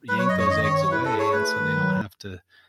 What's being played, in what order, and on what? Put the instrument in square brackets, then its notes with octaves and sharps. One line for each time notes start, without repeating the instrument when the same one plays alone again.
[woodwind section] F#3 [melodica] B4
[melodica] C#5
[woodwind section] F#2 [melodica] D#5
[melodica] C#5
[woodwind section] D#3 [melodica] D#5
[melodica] C#5
[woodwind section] F#2
[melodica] C#5
[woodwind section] E4 [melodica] B4
[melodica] A4
[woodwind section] G#4
[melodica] C#5
[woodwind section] A3 [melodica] B4
[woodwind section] D#3
F#3